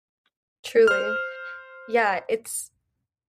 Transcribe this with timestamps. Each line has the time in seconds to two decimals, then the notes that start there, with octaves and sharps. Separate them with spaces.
0.87 C5 F6